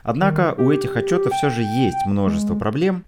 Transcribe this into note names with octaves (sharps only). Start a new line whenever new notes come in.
D#3
G4
G5
G#3